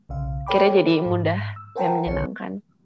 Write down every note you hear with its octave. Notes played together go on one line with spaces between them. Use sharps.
B1 C#3 F5
A4 C#5 G5 B5 D6
G#2
E6
A#4 C5 F#5 G5 A5 A#5
B1 D3 C#5 C#7